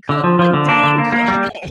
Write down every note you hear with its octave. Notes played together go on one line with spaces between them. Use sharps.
D3
F3
F3
D3
A#3 D4
D3
A#3
A#3
G3